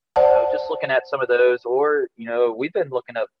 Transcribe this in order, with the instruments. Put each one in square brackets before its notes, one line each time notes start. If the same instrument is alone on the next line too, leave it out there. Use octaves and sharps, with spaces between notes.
[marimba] C5 D5 F#5 A5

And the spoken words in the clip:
you know, just looking at some of those, or you know, we've been looking up